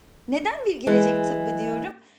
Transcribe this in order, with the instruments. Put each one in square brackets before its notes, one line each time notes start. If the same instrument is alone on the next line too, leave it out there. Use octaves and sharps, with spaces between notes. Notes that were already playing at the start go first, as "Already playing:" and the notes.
[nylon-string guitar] E3 G#3